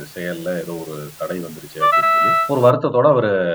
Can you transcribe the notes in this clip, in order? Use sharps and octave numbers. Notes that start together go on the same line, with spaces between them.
D5
E5
E5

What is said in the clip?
செயல்ல ஏதோ ஒரு தடை வந்துருச்சு அப்படின்னு சொல்லி ஒரு வருத்தத்தோட அவர்